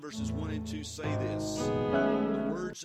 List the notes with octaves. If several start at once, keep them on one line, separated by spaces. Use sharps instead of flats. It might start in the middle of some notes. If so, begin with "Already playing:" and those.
E2 A2 A3
G#1 C3 D#3
F1 F#2 A#2 B3 G#4
F#3 G#3 A3 C#4 E5 F#6